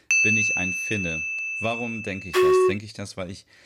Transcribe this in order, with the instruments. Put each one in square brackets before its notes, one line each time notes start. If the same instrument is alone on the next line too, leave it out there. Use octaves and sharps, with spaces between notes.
[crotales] E7
[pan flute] F#4